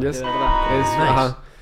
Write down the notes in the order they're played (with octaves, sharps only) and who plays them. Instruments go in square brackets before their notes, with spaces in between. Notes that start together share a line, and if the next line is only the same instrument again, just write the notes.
[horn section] E3 G#3 B3 D#4 F#4 [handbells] B5
[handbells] A#5
A#5
A#5